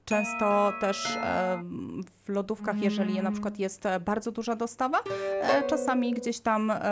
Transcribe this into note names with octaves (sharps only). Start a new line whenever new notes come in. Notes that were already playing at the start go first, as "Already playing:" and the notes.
A#3 D#7
E5
C#5
A#3 A4 F#6 C7
G#3
G3 G4
B3 C5 C#5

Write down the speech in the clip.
Często też e, w lodówkach, jeżeli na przykład jest bardzo duża dostawa, e, czasami gdzieś tam